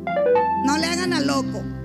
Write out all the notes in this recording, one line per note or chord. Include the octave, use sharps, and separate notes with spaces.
F5
D5
B4
A5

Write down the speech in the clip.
No le hagan a loco.